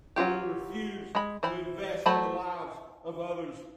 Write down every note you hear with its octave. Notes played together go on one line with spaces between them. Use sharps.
F#3 C#4 F4 G4
G#3 B5
E3 C5 B5
F#3 A3 C5 A5 B5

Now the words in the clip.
or we refuse to invest in the lives of others